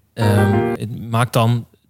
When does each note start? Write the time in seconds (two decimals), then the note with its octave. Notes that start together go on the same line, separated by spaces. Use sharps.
0.22 A#2 A#4
0.38 G4
0.53 A#3 F4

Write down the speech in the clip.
Het maakt dan